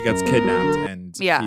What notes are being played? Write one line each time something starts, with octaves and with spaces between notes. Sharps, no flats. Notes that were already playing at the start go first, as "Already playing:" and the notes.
Already playing: A#4
F#2
B3
F#3
D3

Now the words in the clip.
gets kidnapped and Yeah.